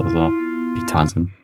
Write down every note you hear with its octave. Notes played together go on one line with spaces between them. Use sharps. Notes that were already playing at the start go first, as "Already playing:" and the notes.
Already playing: E4 F4
B3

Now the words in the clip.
Also, Wahnsinn.